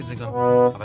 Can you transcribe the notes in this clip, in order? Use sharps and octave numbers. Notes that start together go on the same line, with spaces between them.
C#4
B2 B3